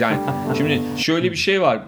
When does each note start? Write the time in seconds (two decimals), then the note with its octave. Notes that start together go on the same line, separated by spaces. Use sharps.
0.10 D3 G3
0.27 G1
0.44 G1 A3
0.61 G1